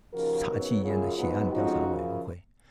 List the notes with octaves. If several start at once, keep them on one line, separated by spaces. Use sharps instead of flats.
D#2 C#3 F3 F#4 A#4
C#3 F#3 B3 D#4
F#2 C#3 F#3 C#4 F4 G#4
G#2 F#3 B3 D#4
F2 F3 G#3 C#4 D#4 F#4
F#2 C#3 F3